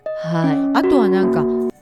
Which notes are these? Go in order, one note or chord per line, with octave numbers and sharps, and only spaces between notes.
D#5
C#4
F#4
A#3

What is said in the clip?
はい。あとはなんか